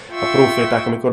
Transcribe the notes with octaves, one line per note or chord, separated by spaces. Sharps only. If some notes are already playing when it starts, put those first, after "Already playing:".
F4 E5 G5 C#6 E6